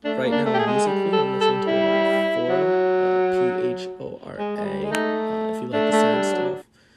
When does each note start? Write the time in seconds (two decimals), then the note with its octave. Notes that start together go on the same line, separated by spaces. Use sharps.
0.05 A3 D4
0.25 A#3
0.32 D4
0.45 A3
0.54 G4
0.59 G#4
0.67 G#3
0.86 G3
1.13 A4
1.41 A4
1.67 E4
2.49 F#3
4.37 G#3
4.57 G#3
4.65 G3
4.84 G#3
4.91 A3 D#4
5.73 A3 D4
5.92 A3
6.14 G3
6.33 F#3